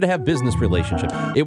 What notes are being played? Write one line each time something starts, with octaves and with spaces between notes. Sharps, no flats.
F#4
B3 A5 C#6
E2 G#2 C3 E3
D5 G#5 F6
B3 C#4 A#4 E5 F#5 G5
D#3 A3 E5 C#6 F6 G6